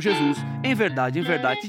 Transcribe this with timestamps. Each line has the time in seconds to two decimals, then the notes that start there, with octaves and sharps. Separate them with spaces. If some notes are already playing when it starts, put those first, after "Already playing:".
0.07 D#4 F4 G4 A4 G5 A5
0.36 A2 C#3
0.89 C3
1.22 B3 C4
1.48 G#4